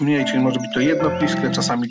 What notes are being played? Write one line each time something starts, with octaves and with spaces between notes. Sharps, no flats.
A3 D5 E5 F#6
F#4 C5 C#5
F2 C3 F3
G3 G#3 E4 C#5 E5
F3